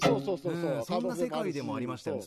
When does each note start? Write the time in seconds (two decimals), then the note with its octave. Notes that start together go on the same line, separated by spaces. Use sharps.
0.02 C#3 C4 E5 F5 A#5 D6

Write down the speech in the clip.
そうそうそうそう、んそんな世界でもありましたよね。